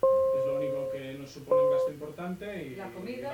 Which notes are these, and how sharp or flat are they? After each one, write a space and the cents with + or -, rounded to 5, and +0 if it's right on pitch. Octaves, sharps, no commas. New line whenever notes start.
C5 +25
C5 -15